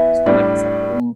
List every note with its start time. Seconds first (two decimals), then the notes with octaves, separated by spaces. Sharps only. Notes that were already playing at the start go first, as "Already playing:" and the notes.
Already playing: E3 B3 E5
0.26 A2 G3 D4 D5